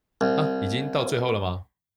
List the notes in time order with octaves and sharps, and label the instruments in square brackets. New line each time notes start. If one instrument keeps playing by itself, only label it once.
[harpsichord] C2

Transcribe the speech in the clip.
啊，已经到最后了吗？